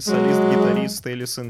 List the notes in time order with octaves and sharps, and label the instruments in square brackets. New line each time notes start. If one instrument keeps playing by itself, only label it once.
[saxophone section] F#3 G#3